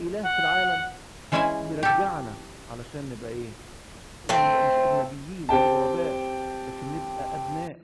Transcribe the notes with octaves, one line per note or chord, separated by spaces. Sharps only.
F#5
E3 G#3 C#4 E4 E5 G#5
G4 A4
A3 C4
C4 G4 G5 A5